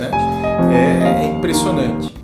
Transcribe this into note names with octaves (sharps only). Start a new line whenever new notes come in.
F1 G#5
D#5
F2 F3
G#5
D#5
D#2 F5
D#3 A#3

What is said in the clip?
Né? É, é impressionante.